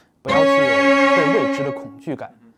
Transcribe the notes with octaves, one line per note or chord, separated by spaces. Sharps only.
C#4 C#5